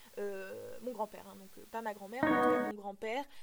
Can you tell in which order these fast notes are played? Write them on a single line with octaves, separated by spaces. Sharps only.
D#4 C#5 B3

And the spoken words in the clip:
mon grand-père, hein, donc pas ma grand-mère, mais en tout cas mon grand-père,